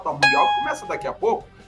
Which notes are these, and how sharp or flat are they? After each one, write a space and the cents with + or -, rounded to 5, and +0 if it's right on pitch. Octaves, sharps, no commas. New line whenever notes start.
G#5 -5